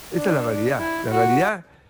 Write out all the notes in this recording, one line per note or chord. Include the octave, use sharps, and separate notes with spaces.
D4
E4
F#4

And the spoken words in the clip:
Esta es la realidad. La realidad